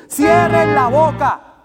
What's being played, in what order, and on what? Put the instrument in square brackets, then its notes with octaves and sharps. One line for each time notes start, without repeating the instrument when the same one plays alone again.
[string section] A#1 A2 E3 G3 C4 [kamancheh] G#4
[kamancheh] G#4
[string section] A#1 A#2 G3